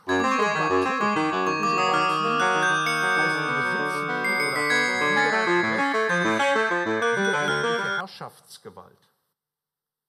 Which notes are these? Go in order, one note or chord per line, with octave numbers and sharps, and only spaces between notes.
F#2 G#6
C4 D6
C#6
G#3 D6
D#3
F#2
C4
G#3 D6
D#3
F#2
D#3 C#6
A#3 D6
F#3 D#6
D#3 F6
D#3
A#3
F#3 F#6
D#3
G6
D#3
A#3 C#7
F#3
D#3
D3
B3
F#3
D3
D3
B3
F#3 C7
D3 C#7
D3 B6
B3 G#6
F#3
D3
C#4 A6
A3
F3
A2
C#4
A3
F3 G6
A2
C#4
A3
F3
A2
A#3 F#6
G3
F#6
D3
D2 F6
A#3
G3